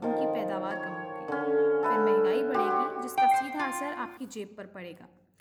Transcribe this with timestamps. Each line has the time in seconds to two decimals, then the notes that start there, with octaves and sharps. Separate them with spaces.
0.02 D#3 F3
0.71 C#5
1.28 D3 C#4
1.83 A4 B4 E5
2.54 F#4 G4 C5 G5
2.68 G4 C#5
3.18 G5
3.34 C5
3.59 F4